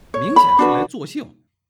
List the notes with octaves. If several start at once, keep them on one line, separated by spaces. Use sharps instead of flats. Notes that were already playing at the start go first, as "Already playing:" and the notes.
C#5
B5
D4 F#4 B4